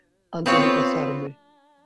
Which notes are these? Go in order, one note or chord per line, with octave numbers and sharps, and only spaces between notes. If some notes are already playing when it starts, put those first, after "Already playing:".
B3 C4 F4 C#5